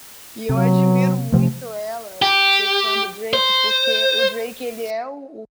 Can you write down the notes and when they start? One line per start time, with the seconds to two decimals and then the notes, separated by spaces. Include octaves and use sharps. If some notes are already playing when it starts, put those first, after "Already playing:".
0.49 C3 F#3
1.32 C3 F3 A3
2.22 G4
3.33 C5